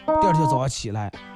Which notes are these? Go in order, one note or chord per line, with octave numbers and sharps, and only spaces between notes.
D#4